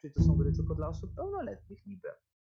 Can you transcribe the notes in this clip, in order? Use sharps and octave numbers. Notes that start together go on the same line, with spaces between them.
G#1 D#2 E3